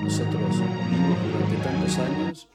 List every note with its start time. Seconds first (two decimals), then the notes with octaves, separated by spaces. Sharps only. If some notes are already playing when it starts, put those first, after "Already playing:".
Already playing: G#2 D#3 F#3 A#5
0.28 A#2 F#3
0.67 F2 F3 A#5
1.05 G#2 D#3 F#3
1.45 D#2 D#3 F#3 G#5
1.84 F#2 D#3 F#3 A#5